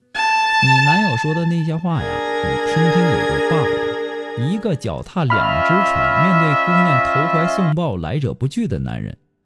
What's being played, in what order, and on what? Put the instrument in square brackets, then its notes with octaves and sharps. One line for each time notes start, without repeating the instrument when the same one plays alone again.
[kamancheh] A5
[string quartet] D4 G#4 A#4 G#6 A#6
[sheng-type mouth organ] C#4 F4 D#5 [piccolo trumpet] E5 [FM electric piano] B5 F6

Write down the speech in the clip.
你男友说的那些话呀，你听听也就罢了。一个脚踏两只船，面对姑娘投怀送抱、来者不拒的男人，